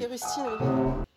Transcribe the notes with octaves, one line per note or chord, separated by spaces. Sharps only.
F#5 G#5 D#6
D#6 E7
A2 C3 C#5 F#5
D1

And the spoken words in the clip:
Que vous rustines, Olivier? euh,